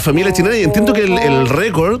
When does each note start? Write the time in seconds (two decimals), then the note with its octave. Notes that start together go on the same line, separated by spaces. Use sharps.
0.15 F#3
0.62 G#3
1.10 A#3